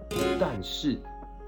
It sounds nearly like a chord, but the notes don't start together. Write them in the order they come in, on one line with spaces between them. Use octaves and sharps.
G#3 B3 F4 C#4 F#4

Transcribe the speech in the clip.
但是，